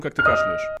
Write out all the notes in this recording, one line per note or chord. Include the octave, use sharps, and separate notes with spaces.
F6
D#5 D#6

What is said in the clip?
как ты кашляешь.